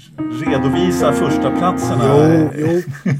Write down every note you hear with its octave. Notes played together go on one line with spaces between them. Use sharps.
D#4
F2
F3
A#3
D#4
F2
A#2
A#2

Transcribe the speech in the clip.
redovisa första platserna. jo, jo.